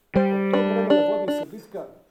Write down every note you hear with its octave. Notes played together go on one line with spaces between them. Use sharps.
G3 C5
D4
D4
D4